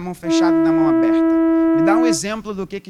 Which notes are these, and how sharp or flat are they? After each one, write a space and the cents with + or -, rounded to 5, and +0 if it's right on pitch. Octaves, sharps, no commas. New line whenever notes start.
E4 -15